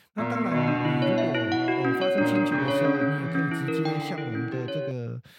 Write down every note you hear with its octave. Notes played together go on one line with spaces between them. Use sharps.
A#2 B3
B3
B2 B3
D4
E4
C#5
E5
E4
B2 F#5
F#4
C#4
C#5
A#2 D4
D4
C#3 D4
C#5
C#4
C#4
E3 C#4
C#4
E4
A#4
D3 G5
G5
E4
C#4
G4
C#5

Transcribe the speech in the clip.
那当然，你如果呃发生侵权的时候，你也可以直接向我们的这个